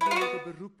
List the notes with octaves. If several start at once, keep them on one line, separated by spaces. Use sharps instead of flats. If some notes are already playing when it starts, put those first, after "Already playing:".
E4
B3
F4
F#4
B3